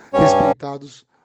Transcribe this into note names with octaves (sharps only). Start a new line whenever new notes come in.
G2 G3 C#4 C#5